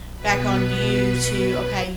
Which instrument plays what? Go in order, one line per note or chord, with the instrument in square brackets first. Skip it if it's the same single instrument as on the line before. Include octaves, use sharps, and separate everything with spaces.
[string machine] B2 B3 B4